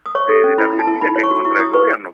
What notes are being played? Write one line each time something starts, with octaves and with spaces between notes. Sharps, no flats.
D#6
C#5 C#6
A4
C#4
E4 B5
E4
A5
E4
D#4 B5
C#5
C#6
F#4
E4 C#6
E4 D#6
B4 C#6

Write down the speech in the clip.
de, la Argentina que en contra del gobierno.